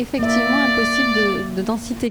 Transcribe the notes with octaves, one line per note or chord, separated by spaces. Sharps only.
A#3 D5 E5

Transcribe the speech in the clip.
effectivement impossible de, de n'en citer